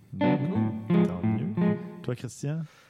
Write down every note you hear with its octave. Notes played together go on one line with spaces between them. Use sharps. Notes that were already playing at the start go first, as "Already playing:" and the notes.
F#3 B3 D4
A2
F3 G#3
A2
F3 G#3